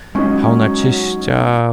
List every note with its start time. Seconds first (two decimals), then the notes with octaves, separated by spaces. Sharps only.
0.15 F#3 G#3 C#4 D#4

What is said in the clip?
Havnar Kyrkja,